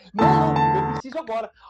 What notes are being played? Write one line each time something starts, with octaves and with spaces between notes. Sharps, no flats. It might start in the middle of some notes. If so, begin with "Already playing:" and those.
E2 D3 A3 A5
A5